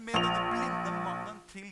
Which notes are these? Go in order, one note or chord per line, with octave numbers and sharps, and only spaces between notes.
A#1 F7